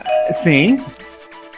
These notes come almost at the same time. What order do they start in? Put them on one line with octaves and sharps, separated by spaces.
F#5 D#5 F5